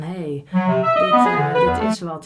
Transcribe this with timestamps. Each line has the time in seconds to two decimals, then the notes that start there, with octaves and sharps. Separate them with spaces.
0.54 F#3
0.68 C3
0.83 E5
0.96 D#5
1.13 B3
1.25 G#4
1.36 D3
1.54 B4
1.66 E2
1.78 A3